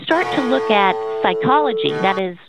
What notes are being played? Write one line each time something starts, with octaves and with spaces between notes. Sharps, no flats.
A2
A#2
A2
B2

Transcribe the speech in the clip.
start to look at psychology, that is